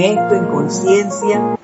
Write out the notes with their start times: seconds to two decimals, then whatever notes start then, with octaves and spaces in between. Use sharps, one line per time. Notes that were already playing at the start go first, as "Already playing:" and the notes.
Already playing: F3 F4
0.16 A#2 A#3 F5
0.30 A#3
0.39 G#3
0.51 F#3
0.57 G#3
0.64 F#3
0.75 F#3
0.86 G#3 F5
1.10 C#5
1.22 A#4
1.25 G#3
1.33 A#2 A#3 G#4